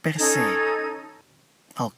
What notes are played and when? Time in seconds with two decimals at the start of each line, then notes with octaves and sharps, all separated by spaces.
0.18 C#4 D#4 A4 G#6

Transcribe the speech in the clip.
per se. Al